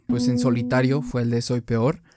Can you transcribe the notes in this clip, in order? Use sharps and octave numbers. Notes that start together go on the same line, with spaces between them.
B3